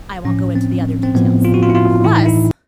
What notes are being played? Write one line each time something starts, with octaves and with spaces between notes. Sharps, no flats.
A2 F3 C#4
C4
C4
A2 F3 B3
F4
F#4
F4
E4
F4
A2 E3 E4
D#4
E4